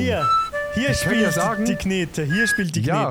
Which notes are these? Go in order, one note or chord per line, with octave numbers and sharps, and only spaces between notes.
E6
D5
G#6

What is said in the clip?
Hier, hier Die spielt ja sagen- die Knete. Hier spielt die Ja.